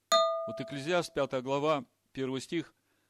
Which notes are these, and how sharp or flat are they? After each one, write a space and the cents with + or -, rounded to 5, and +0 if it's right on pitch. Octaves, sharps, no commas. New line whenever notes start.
E5 +0 D#6 -35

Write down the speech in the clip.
Вот Экклезиаст, 5 глава, 1 стих.